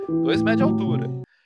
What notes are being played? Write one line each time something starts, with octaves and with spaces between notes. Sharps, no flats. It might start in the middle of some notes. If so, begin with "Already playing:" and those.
Already playing: G4
E3
A2
F#3
C3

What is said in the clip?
dois metros de altura.